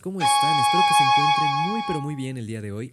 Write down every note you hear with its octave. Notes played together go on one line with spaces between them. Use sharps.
G#5 C#6